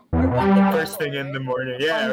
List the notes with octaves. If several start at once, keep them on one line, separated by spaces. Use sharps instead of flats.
E2
F2
B2
G3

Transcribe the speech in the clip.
or, or pan de First coco, thing in the morning, yeah.